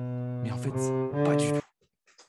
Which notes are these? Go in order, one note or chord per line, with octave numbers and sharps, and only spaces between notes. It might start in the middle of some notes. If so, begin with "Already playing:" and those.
Already playing: B2
C3
D3